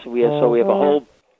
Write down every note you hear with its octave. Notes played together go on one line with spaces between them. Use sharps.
D3
G3